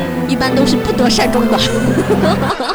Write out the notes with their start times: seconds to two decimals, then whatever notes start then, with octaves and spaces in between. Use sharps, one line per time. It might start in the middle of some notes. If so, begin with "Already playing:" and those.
Already playing: F2 E3 B3
0.38 B2 G3 B3 A4
0.84 B2 A3
1.30 B2 A3 C5
1.76 F2 C3 G3 B3